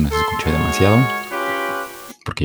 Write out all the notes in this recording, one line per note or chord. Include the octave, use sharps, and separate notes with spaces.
A4 C6
G#3 F#4 A#4 C#5
C#4 F4 G4 B4